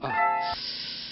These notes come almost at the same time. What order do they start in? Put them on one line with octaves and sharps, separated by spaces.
G#5 A5 F5 E5